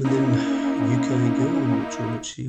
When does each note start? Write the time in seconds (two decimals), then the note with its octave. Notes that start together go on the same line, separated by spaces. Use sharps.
0.04 A#3 C#4 D#4 E4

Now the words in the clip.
and then UK girl, I'm not sure what she